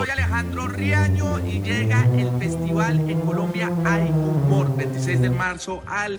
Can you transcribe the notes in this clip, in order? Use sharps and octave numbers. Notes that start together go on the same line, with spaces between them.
F2
G2
F#2
F2
G2
A2
B2
E3
D#3
E3
F3
F3
E3
D#3
C#3
C3
C3
B2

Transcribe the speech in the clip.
Soy Alejandro Riaño y llega el festival en Colombia Hay Humor, 26 de marzo al